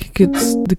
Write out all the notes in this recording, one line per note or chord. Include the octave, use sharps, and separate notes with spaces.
C#4
A#3